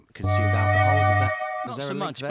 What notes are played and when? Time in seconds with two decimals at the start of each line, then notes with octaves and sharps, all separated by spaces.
0.24 G2 D#5 F#5 D6